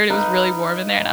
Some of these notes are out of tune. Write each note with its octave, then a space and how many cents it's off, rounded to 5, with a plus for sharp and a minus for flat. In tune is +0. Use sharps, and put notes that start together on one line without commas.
D#4 +0 B4 +0 F5 -30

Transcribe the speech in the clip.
and it was really warm in there. And I